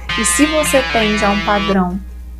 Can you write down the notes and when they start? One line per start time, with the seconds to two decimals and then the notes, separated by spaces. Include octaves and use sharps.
0.10 F3
0.66 F3
0.78 E3
0.90 D3
1.02 E3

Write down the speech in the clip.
e se você tem já um padrão